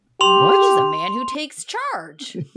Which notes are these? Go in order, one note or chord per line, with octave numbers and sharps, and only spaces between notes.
G4 C6 F7